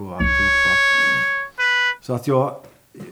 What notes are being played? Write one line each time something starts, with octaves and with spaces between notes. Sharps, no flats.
C#5
B4